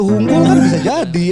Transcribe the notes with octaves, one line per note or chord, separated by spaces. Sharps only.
A2
E3 G#3 C4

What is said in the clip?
hunggul kan bisa jadi